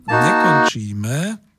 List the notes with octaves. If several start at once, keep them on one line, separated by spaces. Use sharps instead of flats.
A#3 D#4 F#4 A5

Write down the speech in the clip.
Nekončíme.